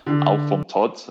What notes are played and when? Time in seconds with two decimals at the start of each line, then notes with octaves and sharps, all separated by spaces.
0.06 D3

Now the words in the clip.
auch vom Todd.